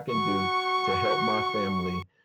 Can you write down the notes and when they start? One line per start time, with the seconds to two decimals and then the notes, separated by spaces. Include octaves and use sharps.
0.10 F#4 C#6